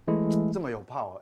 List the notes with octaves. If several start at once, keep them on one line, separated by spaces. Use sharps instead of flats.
E3 G#3 A3 E4